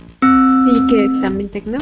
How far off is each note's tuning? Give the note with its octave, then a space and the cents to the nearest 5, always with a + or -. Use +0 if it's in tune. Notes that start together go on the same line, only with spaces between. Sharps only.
C4 +0 E6 +0